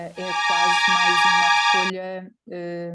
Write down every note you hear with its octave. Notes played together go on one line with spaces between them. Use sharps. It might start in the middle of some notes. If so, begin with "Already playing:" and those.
G#5 A#5 D6